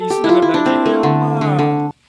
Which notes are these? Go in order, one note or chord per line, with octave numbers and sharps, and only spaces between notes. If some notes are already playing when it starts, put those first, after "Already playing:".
Already playing: A4
G4
E4
F4
E4
D4
C4
A3
D3
D3
D3